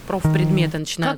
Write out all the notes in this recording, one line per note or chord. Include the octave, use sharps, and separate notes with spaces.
D#3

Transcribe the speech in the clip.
профпредметы начинаются